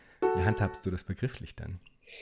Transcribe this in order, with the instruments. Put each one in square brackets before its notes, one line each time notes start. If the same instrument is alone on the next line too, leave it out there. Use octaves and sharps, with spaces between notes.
[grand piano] F#4 A4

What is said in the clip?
wie handhabst du das begrifflich dann?